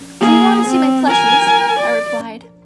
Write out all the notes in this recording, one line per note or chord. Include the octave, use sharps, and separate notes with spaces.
A#3 G#4
C4
A#4 G#5
D5